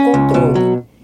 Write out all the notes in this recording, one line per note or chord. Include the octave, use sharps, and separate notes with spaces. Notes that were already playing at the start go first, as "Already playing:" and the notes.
Already playing: C#4
C#2
B2
F#3